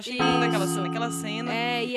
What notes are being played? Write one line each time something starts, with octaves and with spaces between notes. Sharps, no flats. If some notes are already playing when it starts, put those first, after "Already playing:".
E3 C#4 F4 D#6 F#7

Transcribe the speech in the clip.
achei linda aquela cena, aquela cena. É, e